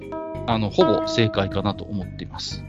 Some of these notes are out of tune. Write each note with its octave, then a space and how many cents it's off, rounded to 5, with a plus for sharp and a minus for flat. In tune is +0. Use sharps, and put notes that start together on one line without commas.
E4 -45
E4 -40